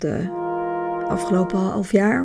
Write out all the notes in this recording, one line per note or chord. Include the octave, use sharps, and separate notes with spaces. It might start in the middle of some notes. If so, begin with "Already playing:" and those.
E3 G#3 F4 A#4